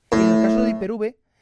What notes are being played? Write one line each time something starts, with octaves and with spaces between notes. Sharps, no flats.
A2